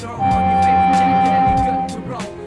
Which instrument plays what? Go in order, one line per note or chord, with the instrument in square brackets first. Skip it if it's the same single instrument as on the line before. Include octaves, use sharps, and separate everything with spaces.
[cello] F#2 C4 [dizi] G5